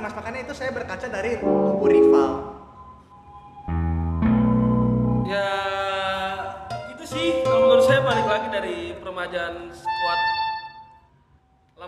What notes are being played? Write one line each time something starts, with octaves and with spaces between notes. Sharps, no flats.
D2 G3
C#4 E4 G#4
E2
B1 A3
F5
C4
C4
C3
A4
A5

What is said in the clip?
mas? Makanya itu saya berkaca dari kubu rival. ya itu sih kalau menurut saya balik lagi dari permajaan skuad La